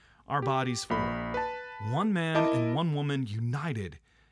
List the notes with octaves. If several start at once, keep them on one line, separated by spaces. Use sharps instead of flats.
G4
A#1 B5
B4 A5
E4 A#4 D#5 A5 D6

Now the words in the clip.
our bodies for one man and one woman united